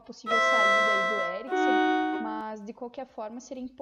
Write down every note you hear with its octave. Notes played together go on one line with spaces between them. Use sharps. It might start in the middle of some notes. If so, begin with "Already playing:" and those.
C5 E5
D#4 F#4